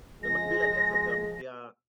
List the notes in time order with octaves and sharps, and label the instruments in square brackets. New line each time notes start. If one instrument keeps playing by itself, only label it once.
[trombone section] F3 G#3 [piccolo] A#6